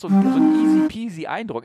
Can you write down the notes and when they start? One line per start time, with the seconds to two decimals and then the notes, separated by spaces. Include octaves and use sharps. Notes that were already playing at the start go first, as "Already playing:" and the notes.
0.08 G3
0.23 C4
0.38 D#4